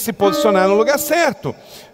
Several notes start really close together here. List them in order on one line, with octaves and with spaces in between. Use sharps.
D4 D#4 D#5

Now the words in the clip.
se posicionar no lugar certo.